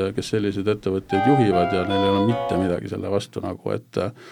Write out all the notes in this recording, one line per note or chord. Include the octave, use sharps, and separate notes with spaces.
D4 G#4 G5
F3 E4 G4 F5
B4 F5
F#3 B3 C#4 F5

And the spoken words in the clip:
kes selliseid ettevõtteid juhivad ja neil ei ole mitte midagi selle vastu nagu, et